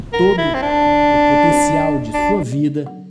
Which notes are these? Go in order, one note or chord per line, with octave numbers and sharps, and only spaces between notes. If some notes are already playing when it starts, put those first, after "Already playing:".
A#4
E4
C4
D4
D4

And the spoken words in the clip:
todo o potencial de sua vida,